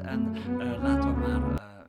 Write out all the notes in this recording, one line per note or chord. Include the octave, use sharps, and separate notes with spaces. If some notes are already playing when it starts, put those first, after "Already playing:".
Already playing: F#2 C#3
A3
B3
D2 C#3 C#4
B3